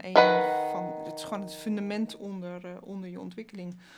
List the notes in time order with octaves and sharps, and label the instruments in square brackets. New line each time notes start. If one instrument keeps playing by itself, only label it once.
[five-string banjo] D#3 B4 F#5